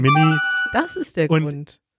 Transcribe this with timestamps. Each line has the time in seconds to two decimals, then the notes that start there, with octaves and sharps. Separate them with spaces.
0.07 D6
0.15 G5
0.23 E6
0.31 F#6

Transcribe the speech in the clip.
Mini. Das ist der Und- Grund.